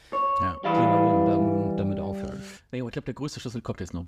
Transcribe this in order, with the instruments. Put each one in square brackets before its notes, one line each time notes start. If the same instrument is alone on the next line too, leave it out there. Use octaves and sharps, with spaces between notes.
[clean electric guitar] C#5
[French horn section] E3 [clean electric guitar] G3 F5 B5